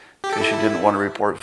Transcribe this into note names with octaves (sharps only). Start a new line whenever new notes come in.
G4
A4
E4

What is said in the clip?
because she didn't want to report